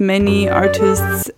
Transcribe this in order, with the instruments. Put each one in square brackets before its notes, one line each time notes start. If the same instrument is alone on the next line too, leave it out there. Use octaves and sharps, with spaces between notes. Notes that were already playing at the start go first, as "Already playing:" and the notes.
[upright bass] E2
F#2
[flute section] D5
D5
A4
[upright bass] F#2 [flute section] G4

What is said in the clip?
many artists